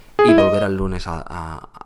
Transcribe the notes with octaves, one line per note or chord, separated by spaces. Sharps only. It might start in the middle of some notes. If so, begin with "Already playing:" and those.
G#4
E4
D#5